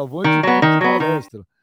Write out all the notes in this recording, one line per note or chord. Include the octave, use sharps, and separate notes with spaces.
D#3
F#3 B3
D#3
F#3 B3
D#3